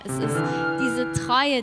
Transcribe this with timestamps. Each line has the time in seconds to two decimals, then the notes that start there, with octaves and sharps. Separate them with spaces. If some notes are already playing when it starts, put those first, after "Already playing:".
0.09 C3
0.22 D3
0.35 E3 F6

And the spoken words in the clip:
es ist diese Treue,